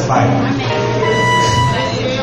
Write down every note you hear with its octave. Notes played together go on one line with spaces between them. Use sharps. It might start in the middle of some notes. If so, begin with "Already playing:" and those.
G#3 B3 C#4
A#4 D#5 A#5
B5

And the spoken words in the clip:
vai.